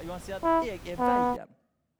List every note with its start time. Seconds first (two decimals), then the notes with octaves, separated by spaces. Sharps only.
0.43 E4
0.99 B3